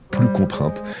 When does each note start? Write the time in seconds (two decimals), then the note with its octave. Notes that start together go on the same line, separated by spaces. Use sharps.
0.11 G3 C5
0.50 G#3 C5
0.58 D5
0.66 C5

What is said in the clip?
plus contrainte